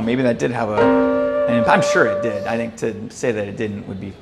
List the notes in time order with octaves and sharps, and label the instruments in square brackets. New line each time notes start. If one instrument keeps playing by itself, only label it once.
[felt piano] C4 A#4 [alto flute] D5